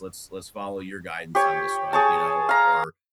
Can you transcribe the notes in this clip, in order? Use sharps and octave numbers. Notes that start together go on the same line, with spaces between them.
G4 C#5
G#4 C#5 A5
F5 A#5